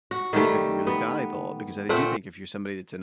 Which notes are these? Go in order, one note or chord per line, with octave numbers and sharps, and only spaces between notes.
F#4
D#3 G3 A3
B3
A#2 A3 C4 F#5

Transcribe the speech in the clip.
I think, would be really valuable because I do think if you're somebody that's in